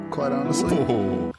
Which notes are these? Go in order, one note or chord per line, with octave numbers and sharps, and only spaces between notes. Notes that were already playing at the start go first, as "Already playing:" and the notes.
Already playing: G2 E3 E4
B3
E4
G2
B3